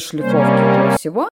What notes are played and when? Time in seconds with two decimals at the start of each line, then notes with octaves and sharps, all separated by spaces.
0.19 C3 G3 A#3 C#4 C5
0.62 A#4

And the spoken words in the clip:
шлифовки этого всего.